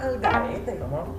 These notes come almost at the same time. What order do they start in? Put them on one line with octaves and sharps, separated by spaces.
G#4 E4 A#4 A#3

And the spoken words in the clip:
al garete. Estamos-